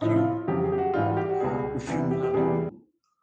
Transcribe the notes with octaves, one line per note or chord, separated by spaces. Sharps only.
A2 F3 D#4
E4
F4
F2 C#3 F#3 G4
G#4
G4
F#4
G#2 E3 G3 F4
F#4
G4
F#4
C#2 B2 G3 G#4
E2 C3 E3 G3
G4
G4
E2 C3 E3 G3 G#4